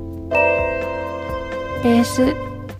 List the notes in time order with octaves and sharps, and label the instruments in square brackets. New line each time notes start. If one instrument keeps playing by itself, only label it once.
[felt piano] B4 D5 A#5 [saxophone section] C5 [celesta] E5 E7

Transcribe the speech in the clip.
ベース